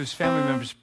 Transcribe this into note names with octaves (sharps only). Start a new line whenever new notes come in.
C4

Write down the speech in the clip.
his family members,